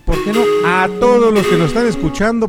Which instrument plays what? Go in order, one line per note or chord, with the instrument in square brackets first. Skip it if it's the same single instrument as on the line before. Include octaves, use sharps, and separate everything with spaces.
[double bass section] D#3 [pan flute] F#4
[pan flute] G#4
[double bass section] F#3
G#3
[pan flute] F#4
[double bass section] B3 [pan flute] G#4
[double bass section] C#4